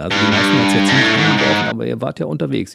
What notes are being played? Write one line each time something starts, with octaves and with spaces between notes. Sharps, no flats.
G2
G2
G#2
A2
G#2
G#2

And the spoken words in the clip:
Also die meisten hat es ja ziemlich umgeworfen, aber ihr wart ja unterwegs.